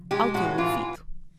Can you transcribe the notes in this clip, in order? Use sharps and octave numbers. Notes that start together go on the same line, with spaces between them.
G#3 G4
A2 F#4
E3 F4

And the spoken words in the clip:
ao teu ouvido.